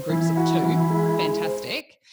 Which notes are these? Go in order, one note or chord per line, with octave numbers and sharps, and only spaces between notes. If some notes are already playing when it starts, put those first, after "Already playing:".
Already playing: C5
E3 E4
F#4
E3
G#3
G#3
C5